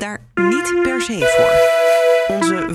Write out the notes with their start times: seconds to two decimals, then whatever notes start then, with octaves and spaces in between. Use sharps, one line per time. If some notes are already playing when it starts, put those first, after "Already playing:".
0.37 F4
1.22 B4 E5
2.41 E4